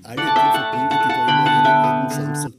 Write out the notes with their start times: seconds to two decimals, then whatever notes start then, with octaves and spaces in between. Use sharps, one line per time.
0.17 A3 D5 F#5
0.27 A5
0.36 E5 G5
0.45 A3
0.54 F#5 A5
0.73 A3
0.91 F#5 A5
1.00 A3
1.09 F#5 A5
1.28 D3 G5 B5
1.46 F#5 A5
1.55 B3
1.65 E5 G5
1.84 B3
2.10 D3